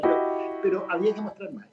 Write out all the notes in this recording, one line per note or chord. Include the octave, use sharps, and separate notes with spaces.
E4 F#4 G4 D#5